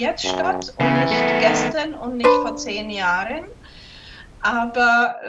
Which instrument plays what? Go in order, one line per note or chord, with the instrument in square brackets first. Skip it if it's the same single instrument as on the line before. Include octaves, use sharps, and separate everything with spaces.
[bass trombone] F#2
[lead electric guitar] C#3 [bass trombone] E3
[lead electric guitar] A3 B3
[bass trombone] D#3
[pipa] D4 B4 C5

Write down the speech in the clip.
Jetzt statt und nicht gestern und nicht vor zehn Jahren. Aber